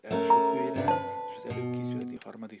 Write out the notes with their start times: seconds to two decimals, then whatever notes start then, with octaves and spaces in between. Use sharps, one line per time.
0.11 A3 C#4 A#4
0.30 A#5
0.76 C3 D4 B4
0.88 B4 C5 A5
1.50 B2